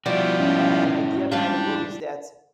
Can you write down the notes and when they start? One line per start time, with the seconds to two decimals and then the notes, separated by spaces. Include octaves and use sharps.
0.06 B2 D#3 F3 G3 E4 F#4 D5
0.40 G#2 C#4 E4 D#5
1.32 E2 G#2 G3 D4 F4